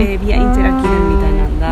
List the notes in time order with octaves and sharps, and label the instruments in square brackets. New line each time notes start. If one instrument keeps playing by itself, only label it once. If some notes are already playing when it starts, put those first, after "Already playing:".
[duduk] B3
C4
[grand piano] G3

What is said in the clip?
äh, wir interagieren miteinander.